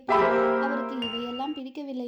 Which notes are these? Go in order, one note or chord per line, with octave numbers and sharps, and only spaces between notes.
G4 G#4 E5 G5 B5 E6
A#3 A#4 C5
F7